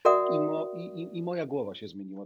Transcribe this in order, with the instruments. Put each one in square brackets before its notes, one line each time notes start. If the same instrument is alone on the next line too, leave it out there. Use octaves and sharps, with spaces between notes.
[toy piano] F#4 A#4 D5 E5 F#5 D#6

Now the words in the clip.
i, mo, i, i moja głowa się zmieniła.